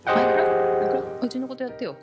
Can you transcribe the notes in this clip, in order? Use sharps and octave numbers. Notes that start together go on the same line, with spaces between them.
G4 G#4 C5 D#5 F#5 G5